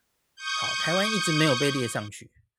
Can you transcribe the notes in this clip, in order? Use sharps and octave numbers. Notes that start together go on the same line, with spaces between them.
C#6 D#6 G6